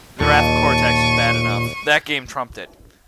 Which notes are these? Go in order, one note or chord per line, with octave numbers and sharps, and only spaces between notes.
D#2 A#2 A5 C#6 D#7